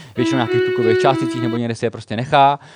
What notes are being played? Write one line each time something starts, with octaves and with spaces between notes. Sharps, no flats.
E4
F#4
F#4
E4